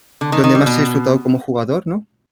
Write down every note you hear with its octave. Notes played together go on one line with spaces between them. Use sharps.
D3
D#3
D#3
G3
B2